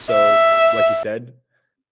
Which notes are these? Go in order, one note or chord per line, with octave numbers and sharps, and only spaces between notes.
E5